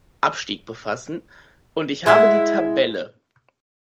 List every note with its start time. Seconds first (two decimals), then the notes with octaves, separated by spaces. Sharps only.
2.06 G#3 E4 E5 F#5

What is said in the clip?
Abstieg befassen. Und ich habe die Tabelle